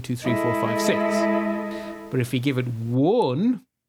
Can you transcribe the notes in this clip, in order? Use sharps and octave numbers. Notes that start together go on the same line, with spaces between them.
G#3 E4 A4 D#5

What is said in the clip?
two, three, four, five, six. But if we give it one,